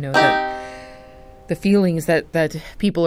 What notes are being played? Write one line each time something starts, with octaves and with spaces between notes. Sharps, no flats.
C4 D#4 G4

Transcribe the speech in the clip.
know that the feelings that that people